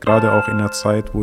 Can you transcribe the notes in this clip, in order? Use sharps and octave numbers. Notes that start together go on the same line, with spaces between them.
C5 A5 F6